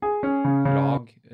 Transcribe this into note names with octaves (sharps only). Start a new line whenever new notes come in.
G#4
C#4
C#3
C#3